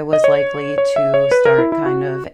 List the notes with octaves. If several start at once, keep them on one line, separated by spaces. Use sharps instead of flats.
D#5
C#5
C#5
E5
C#5
B4
A#4
E4
E4
F#4